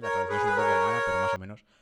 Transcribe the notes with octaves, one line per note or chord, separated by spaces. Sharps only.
A#4 C#5
G#4 B4
B4
A#4 C#5